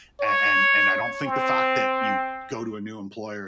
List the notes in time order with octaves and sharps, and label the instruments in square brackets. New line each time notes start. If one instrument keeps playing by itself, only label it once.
[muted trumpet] C#5
C4